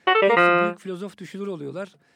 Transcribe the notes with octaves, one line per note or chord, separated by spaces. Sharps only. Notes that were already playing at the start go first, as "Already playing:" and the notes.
F#4
A4
G3
A#3
F3